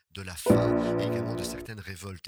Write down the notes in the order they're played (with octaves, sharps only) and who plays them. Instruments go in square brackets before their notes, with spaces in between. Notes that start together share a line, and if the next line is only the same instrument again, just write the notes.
[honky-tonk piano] A#1 B4